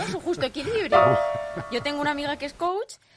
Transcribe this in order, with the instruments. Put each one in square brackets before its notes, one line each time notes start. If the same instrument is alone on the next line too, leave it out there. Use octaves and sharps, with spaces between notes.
[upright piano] D5 E5 F5 A#5 C#6 D#6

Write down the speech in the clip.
en su justo equilibrio. Yo tengo una amiga que es coach